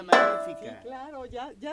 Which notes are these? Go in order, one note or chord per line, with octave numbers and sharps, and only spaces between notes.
D4 E4